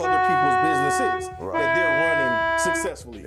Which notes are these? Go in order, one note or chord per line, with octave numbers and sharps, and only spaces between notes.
F#4
E4